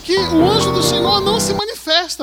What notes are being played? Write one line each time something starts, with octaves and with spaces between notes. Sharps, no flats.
E2 B5
C3 F3 A#3 D4
E2 C#6
C3 F3 A#3 D4
G1 C6
G2 E3